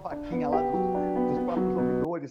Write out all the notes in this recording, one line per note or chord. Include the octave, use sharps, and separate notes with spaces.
D4
B3
G4
F#3
D4
B3
B3
F#3
B2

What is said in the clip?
vaquinha lá dos, dos próprios ouvidores